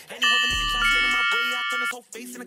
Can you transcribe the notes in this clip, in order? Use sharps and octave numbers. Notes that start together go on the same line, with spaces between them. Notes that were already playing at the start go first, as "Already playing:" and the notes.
D6 A6 A#6 E7 F#7 G7
F6 C#7